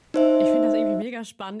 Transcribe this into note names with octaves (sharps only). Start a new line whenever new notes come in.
D#4 C5 E5